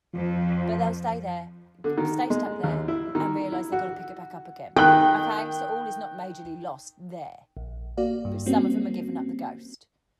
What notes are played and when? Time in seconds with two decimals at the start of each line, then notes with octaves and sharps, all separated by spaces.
0.13 F2 F3
1.84 D3
1.98 D#3
2.30 G#3
2.64 D#2
2.88 E4
3.15 D#3
3.52 E4
3.72 F#4
4.76 D#3 G5 F#6
7.57 A#1
7.97 A#3 F#4 D5 F5
8.25 G2
8.46 G3 A#3 C4 C#4 F#4